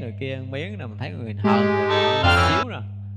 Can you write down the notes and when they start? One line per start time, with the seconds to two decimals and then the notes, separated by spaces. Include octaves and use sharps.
1.44 G#3 G4
1.90 D#4 A4
2.23 F2 C4 D4 F5 G5 C6 F6
2.36 E3 C#4 E6